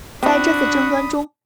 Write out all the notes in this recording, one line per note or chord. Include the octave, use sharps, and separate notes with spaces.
C4 D4 E4 F#4 B5 D#6